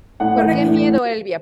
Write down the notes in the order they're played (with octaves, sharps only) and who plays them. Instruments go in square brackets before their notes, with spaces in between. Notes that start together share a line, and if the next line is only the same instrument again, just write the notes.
[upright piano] A2 F#5
E3
A2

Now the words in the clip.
¿Por qué miedo, Elvia?